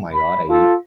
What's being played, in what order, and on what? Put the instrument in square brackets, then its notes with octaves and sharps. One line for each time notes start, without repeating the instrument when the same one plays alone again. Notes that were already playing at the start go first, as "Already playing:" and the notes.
[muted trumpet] B5
[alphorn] F4 [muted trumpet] A4